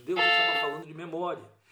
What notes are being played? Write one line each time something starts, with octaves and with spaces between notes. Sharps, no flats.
A4 F5